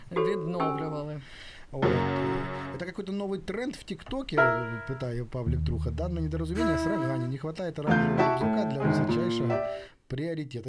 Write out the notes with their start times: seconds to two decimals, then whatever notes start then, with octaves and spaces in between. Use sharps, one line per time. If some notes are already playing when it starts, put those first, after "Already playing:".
0.16 F#4 G4 A4 C5 C#5
0.60 C#4 G4 C5 G#5 E6
1.82 F#2 C#3 F#3 A#3
4.37 E4 A#4 E5
5.47 D#2
6.57 E4
7.87 E2 A3 F4 F5 G6
8.17 E4 F#4 G4 E5 A5 C#6
8.41 A2
8.80 G1 D#3 G#3 G#4
9.08 A#2
9.50 G4 D5 E5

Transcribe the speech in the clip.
відновлювали. Вот. э, Это какой-то новый тренд в ТикТоке, питає Павлік Труха. Данное недоразумение срагання. Не хватает оранжевого рюкзака для височайшого пріоритету.